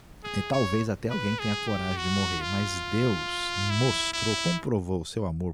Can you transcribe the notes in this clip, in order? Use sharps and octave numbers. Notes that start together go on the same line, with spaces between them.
G#4
C#5
B4
G#4
G4
F#4
F4
E4
E4